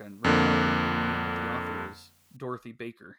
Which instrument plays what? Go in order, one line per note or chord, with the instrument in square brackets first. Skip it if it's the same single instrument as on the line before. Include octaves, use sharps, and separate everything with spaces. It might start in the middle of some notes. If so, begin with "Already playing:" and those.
[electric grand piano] F2 D3 A#3